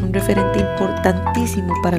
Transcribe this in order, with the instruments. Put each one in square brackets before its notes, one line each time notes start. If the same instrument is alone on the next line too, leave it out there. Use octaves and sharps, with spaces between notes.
[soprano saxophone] E4
[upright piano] B4
A5
B5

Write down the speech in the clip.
un referente importantísimo para